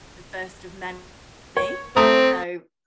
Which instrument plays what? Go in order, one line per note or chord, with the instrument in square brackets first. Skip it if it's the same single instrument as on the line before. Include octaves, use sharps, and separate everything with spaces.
[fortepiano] C#5
[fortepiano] A3 A#5 D#6 [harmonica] C4